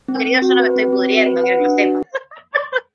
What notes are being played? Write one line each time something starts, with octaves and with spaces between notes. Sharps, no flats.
C4
C4
F#4
B4
C4
C4
F#4
B4
F#5
D4
F#4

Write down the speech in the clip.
querido, yo no me estoy pudriendo, quiero que lo sepas.